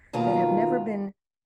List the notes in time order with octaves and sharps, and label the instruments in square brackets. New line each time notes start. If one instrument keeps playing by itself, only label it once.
[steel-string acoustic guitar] D#2 B2 D#3 F4 A#5